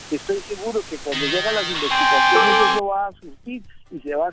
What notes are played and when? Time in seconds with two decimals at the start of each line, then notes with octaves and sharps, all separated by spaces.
1.12 D#3
1.91 C4 D5 G5 G#5 C6
2.35 A4 D6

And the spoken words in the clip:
Estoy seguro que cuando llegan las investigaciones eso va a surtir y se va a